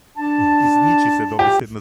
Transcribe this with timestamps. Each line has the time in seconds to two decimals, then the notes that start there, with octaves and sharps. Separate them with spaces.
0.17 D4 A5
1.39 G4